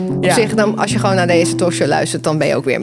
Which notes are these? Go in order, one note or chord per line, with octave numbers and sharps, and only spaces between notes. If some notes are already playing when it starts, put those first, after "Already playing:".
Already playing: F#3
C#3
A3
B2
E4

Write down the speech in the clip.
op ja. zich, dan, als je gewoon naar deze talkshow luistert, dan ben je ook weer een